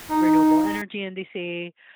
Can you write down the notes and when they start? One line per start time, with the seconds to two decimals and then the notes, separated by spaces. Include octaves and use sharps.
0.10 D#4